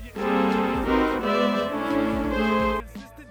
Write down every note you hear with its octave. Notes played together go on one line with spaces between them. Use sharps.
G3 A#3 C4 G#4 A4
C4 D#4 F#4 G4 A#4 B4
G#3 B3 C5 D5 E5
A3 C#4 D4 E4
A3 G#4 C5